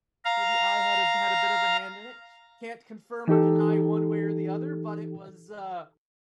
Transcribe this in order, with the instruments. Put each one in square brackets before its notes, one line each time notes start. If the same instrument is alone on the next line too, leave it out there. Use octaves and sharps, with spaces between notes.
[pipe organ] F5 A#5
[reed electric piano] E3 D#4 G4 A4